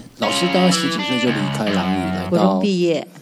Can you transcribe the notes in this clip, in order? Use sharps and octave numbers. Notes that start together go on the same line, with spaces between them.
C#4 F4
E3
D4
C#2
F#2